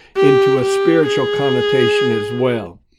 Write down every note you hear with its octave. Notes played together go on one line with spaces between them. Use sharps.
G4
G4
G#4